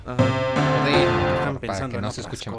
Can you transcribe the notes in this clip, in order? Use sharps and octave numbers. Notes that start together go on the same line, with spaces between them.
C3
D2 D3
F2 F3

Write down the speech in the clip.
Ajá. O de heno, que mejor, están para pensando que no se otras escuche mal.